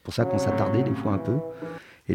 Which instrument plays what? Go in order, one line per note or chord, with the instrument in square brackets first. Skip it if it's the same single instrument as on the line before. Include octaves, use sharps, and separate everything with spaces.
[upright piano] C#3 [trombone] F#3
[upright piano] C#3
C3
A2
C3
C#3
[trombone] E3
[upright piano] E3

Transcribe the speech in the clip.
pour ça qu'on s'attardait des fois un peu. Et